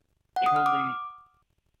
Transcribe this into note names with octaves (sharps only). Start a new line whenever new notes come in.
F#5
D#6
F6
D6